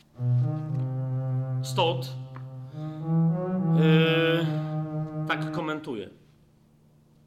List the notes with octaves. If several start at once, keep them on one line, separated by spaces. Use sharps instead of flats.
B2
D#3
C3
C3
D#3
E3
F#3
E3
D#3
D#3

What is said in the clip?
Stot yy, tak komentuje.